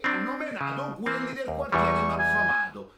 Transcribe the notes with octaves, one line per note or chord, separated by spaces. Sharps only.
C4 D4
C#3
E3 A#3 C4
D#2
E2 E3 G3 C#6
G#5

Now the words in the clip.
Hanno menato quelli del quartiere malfamato.